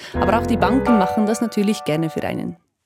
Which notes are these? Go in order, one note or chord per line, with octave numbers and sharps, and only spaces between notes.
F1 B3 F4 A#5 G#6
C2 G#4 B4
B4 D5 F#5 A5 D6 F6